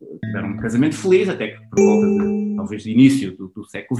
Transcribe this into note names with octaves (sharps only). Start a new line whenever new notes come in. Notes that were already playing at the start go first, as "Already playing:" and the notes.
A2
G#3 G4 A4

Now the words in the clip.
tiveram um casamento feliz, até que por volta de, talvez, de início do, do século